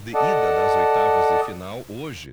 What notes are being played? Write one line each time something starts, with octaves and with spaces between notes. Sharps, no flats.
A4 D5 D#5 F#5 A5